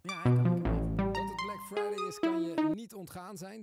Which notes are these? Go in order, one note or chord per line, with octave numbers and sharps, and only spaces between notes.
D6
B2
F3
A1
G3
A#5
C6
G#4
D#6
E4
D#4